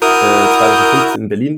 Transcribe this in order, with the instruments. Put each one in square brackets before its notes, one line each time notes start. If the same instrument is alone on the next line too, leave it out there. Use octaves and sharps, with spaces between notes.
[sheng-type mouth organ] E4 F#4 G6 [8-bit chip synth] A#4 D#6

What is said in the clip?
äh, 2015 in Berlin.